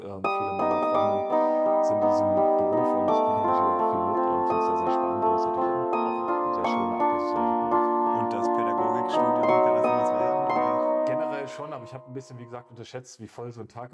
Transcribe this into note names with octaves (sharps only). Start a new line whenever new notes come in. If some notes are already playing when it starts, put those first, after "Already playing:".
G3 D#6
B3 D#4 D#6
D6
D#6
G3 D6
B3 D#4
G3
B3 D#4
G3
B3 D#4
A3 D6
C4 F4
A3
C4 F4
A3 D#6
C4 F4
A3
C4 F4
A#3 D#6
D4 F4
A#3 C#6
D4 F4
A#3
D4 F4
A#3
D4 F4
F#3
B3 D#4
C6
F#3 C#6
B3 D#4 D#6
F#3
C6
B3 D#4 C#6